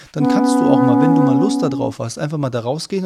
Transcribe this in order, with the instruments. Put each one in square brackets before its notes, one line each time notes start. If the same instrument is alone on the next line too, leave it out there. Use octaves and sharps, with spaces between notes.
[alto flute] B3 [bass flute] C#4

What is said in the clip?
Dann kannst du auch mal, wenn du mal Lust darauf hast, einfach mal da rausgehen